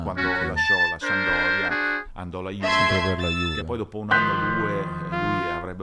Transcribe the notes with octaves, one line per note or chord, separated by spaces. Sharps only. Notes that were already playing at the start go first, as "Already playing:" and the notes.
C#4 F#4
A5
D4 A#4 C5
D4 F#4 G#4 C5
A3 E5 C6 G#6
E6 A6
D#3 F3 C6 F#6 G6 B6
F4